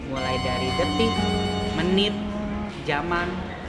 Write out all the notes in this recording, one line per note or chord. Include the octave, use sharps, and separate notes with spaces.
F#2 F#5 C6
G#3